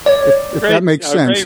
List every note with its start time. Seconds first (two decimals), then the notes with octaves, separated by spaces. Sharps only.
0.06 C#5 D5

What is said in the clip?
if, if Great. that makes Uh, sense.